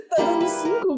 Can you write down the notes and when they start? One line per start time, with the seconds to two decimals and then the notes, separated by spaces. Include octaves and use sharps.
0.18 G3 A#3 E4
0.41 B4
0.65 A#4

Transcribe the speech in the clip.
tá dando cinco